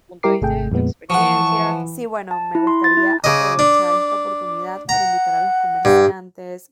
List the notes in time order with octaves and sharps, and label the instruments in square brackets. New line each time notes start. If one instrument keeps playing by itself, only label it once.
[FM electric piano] G3 E4 G4 A#4 D6 C7
G#1 C3 A3 G#4 A4 G5
F2 A#2 G#3 B3
[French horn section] E3 [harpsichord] F3 F#5 [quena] A5 [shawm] C#6
[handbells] A5
E4
C6
A6
E4
[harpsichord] C#3 D#5 [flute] D6
[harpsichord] D4
[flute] F#5 [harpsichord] A#5
[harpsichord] G2